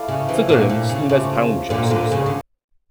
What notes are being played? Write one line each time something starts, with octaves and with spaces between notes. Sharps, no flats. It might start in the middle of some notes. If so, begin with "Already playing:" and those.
Already playing: A3 E4 A4 D5 F5
C#3
C#3 E3
A#2 D3 A#3 D4 G4 C#5
A#2
C#3
C#3 F3 A3 C#4 G4
A#2 D3 D4 F4 A#4
A#2 D3
C#3
D3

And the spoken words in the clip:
这个人是应该是潘武雄，是不是啊？